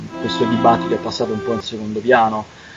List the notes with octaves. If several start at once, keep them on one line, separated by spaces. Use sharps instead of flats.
F3 C4 E4
G4